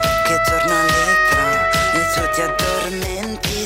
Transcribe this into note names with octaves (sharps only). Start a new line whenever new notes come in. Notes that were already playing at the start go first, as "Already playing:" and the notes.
Already playing: E5
D#5
D#5
E5
D#5